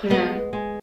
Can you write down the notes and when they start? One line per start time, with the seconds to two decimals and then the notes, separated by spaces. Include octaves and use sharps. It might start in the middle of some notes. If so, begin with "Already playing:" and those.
0.10 G#3 B3
0.53 G#3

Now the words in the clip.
Ja.